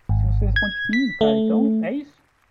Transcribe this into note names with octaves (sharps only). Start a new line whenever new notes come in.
G#1
G#6
B6
A3